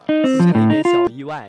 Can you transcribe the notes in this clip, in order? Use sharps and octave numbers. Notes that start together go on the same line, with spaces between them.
D#4
C4
F3
A2
D#4
F4